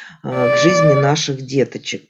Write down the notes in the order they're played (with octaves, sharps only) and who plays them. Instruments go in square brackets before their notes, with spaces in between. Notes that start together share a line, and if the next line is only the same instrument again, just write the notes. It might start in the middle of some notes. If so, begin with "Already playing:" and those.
[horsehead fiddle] D5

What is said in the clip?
к жизни наших деточек.